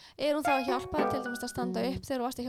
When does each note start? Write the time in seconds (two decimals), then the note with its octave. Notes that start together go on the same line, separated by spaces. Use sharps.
0.45 F5 G#5
0.68 F#4
0.98 G#3 B3 G4 A4 D#5 F5
1.26 F#6
1.58 F#3 F#4